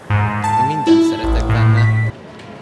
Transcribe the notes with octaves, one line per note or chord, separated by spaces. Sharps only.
G#2
A5
E4
A1
A2
B6